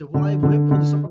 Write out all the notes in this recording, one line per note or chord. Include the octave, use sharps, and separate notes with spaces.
D3
D3
D3